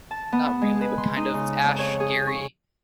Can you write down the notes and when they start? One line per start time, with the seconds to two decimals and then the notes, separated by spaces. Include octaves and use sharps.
0.11 A5
0.32 B3
0.62 G#3
0.81 B4
0.98 C6
1.17 D#4
1.34 C#3
1.65 F2
1.79 C#5
2.00 G#4
2.27 C#6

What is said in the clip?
not really, but kind of. It's Ash, Gary.